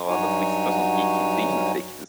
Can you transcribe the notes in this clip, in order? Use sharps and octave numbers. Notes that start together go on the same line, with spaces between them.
G2 F#3 D#4 F#4 C#5 G#5